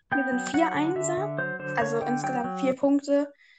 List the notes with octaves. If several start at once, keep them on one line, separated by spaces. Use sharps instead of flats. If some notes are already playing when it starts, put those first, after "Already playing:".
B3 G5
F#3
F#3 F#5
D3
D3 E5
D3
F#3 C5
D3 C5
D3 C#5
D3 G5
F#3 G5
F#3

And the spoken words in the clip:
Hier sind vier Einser, also insgesamt vier Punkte